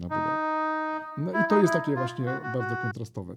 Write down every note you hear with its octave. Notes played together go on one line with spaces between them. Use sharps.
D#4
E4
D#4
E4
F4
F#4
F#4
F#4